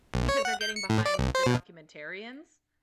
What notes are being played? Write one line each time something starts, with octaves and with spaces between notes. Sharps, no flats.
B1
C#5
F#5
G6
C#7
A2
D5
C2
C5
B2